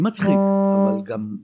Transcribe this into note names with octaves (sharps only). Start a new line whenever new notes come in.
G3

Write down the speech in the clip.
מצחיק, אבל גם,